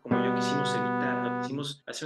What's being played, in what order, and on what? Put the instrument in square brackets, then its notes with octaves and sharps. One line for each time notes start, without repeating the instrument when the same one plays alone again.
[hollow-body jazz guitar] B2 G3 [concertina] B3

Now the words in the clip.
como yo quisimos evitar, ¿no? Quisimos hacer